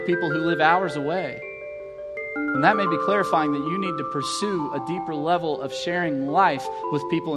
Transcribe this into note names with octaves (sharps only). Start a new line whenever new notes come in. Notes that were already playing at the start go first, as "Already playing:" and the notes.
Already playing: F4 A4 C5 B6
F4 G6
C5 F6
A4 G6
D5 B6
D5
B6
G4
C7
D5
G4 D7
D5
G4
D5
A4 C7
D4 F6
F6
C5 E6
A4 D6
C6
C5
D6
C5
A4
D4
E4 D6
C5 E6
C5 D6
D6
E4 C6
E4 B5
E4 A5
E4 G5
E4 G5
C5
C5
G4
C5
C5
C5
G4
C5
G5
A4 A5
F4 B5
F4 B5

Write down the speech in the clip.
people who live hours away, then that may be clarifying that you need to pursue a deeper level of sharing life with people